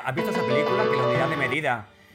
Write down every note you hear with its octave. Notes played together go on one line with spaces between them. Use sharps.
A3 B4
A3 B4
A3 D5
B2 B4
A4
A3
B2 D5
E2